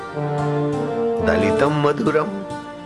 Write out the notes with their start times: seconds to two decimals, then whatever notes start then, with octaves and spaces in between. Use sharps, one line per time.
0.14 D3
0.78 A#3
1.19 A3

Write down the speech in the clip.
दलितम मधुरम,